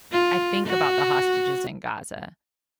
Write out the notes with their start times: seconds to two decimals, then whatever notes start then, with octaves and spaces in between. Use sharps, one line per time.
0.12 F4
0.67 F#4